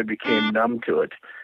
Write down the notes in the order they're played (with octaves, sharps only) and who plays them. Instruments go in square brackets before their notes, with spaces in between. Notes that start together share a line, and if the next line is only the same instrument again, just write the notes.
[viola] D4